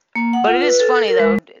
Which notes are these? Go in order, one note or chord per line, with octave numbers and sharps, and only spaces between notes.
A#3
F#5
F4
B4
A4
A#4
G#3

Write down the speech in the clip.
but it is funny though.